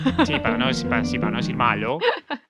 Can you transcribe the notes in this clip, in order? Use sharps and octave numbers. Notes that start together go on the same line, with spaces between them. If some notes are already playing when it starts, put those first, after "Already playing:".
Already playing: D#3
F2
D4
A#3 B3
F3
F2 B3
D4
F3 G#3
D#3
G#2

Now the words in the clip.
Sí, para no decir, para, sí, para no decir malo.